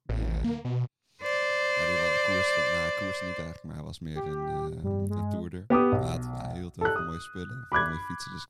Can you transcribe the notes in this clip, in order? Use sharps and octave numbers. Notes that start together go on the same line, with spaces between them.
A1
A#3
B2
C5 D5
G4
G2 G3
G#3
B3 G4 D6 D#6
B1
A4 F#6
D#6
B5 D6 F#6 G#6